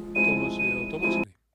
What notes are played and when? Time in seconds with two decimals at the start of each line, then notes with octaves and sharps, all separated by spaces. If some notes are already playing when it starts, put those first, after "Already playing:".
Already playing: F3 G#3
0.15 F3 G#3 C4 E4 D#7
0.59 D#7
1.02 F3 G#3 C4 E4 D#7